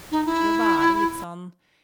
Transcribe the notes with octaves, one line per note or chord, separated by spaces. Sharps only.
D#4
E4